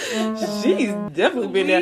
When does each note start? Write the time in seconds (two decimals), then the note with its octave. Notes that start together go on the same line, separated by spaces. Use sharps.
0.10 A3
0.39 G#3
0.83 G#3